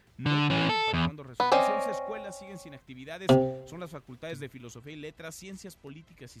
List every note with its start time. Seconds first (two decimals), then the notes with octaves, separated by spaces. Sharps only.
0.26 D3
0.50 E3 C#4
0.69 A4
0.93 E2
1.40 B3
1.52 C4 C#4 D5 D#5
3.29 C3